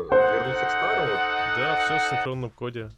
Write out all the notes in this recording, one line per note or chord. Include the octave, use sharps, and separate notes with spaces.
D#4 A4 C5 D#5 F#5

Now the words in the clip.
Вернуться к старому? Да, все в синхронном коде.